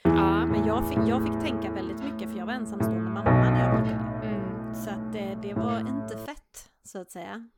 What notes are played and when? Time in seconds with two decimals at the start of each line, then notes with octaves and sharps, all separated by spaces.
0.05 E2 E3
0.50 A2
0.96 A2
2.80 A2
3.26 B1 B2
3.72 A2
5.56 A2